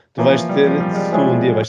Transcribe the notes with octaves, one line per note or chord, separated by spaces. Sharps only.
E3 F3 A#3 E4 A#4 C#5
G3
F3
G3
G#3
G3
F3 G#3 E4 G#4 C#5